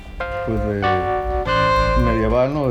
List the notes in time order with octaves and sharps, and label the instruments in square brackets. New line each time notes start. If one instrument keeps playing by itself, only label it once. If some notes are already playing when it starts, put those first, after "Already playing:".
[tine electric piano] C5 F5
F#4 D5 F#5
[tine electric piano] A1 D5 F#6 [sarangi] C5